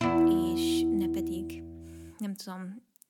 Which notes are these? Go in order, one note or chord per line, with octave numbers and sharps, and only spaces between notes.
E2 E4